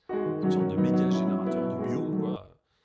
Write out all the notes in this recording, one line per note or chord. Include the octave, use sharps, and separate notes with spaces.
G#3 D#4 F#4
D#3
F#3 C#4 F#4
D#3
F#3 B3 D#4
F#3
C#4 E4
F#3
B3 E4
B2
G#3 D#4 F#4
D#3
F#3 A3